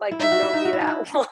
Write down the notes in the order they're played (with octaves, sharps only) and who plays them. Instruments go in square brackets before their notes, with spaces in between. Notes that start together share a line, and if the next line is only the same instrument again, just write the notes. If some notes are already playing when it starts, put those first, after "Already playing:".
[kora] E4
[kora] D#4 [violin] E5
[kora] F#4
E4
D#4
F#4
E4
D#4
E4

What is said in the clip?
like you've known me that long.